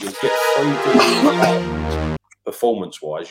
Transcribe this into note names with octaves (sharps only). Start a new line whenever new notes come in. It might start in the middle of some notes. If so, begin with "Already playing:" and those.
A#4 B4 D#5 G#5 A#5
F4 G4 G#4 E5
F3 A#4
D#2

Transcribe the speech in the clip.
You'll get three good years performance wise.